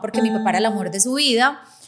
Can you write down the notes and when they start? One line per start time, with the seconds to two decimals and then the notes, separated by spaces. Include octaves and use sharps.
0.14 A3 A4 G5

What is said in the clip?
porque mi papá era el amor de su vida.